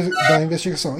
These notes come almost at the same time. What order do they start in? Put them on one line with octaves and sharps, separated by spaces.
F#6 E6 F#5 D#5 F5